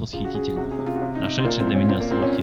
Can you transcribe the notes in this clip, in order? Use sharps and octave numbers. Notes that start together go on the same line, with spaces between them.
C#3 F4
F#4
C#3 G#4
C3 F#4
G#4
C3
F4
F#4
C3 F4
D#4
C3
C4
A#2 A#3
C4
A#2
C#4
A#2 C4
A#3
A#2 C4
C#4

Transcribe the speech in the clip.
восхитительный. Дошедшие до меня слухи